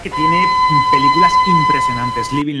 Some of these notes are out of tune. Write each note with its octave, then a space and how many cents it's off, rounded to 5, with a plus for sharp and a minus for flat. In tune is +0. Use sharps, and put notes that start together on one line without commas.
B5 +40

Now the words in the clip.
que tiene películas impresionantes. Living